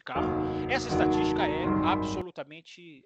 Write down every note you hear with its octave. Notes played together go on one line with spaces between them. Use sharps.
F1 D#2 D#3 F#3 F5
F1 D#2 D#3 F#3 F#5
A5
A#5
G#1 F#2 D#3 G3 C6
B5